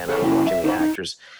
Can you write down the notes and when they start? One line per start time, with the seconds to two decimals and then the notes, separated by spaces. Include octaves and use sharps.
0.09 G#4 A4 C#5
0.22 F#3 C#4 E4
0.47 E5
0.64 D#4 A#4 C5
0.79 D#4